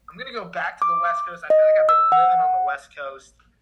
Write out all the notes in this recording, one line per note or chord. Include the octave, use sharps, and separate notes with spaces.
D6
D#5
E6
F#5